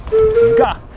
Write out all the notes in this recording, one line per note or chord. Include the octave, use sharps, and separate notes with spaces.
A4
A#4